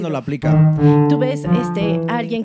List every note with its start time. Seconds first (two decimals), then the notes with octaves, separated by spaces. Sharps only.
0.43 D#3
0.78 D3
1.46 F3
1.80 E3